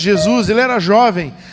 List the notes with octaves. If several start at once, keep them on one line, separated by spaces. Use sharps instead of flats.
D#5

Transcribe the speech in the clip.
Jesus, ele era jovem,